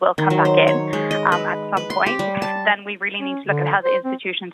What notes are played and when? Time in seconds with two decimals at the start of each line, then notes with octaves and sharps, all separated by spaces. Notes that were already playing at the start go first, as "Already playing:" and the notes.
0.18 D#3
0.30 F#3
0.45 C5
0.68 C#5
0.93 G#3
1.11 D#5
1.32 B4
1.77 B4
1.90 C6
2.06 G4
2.19 G3
2.42 A5
3.20 C#4
3.47 D3
3.84 C5
4.05 C4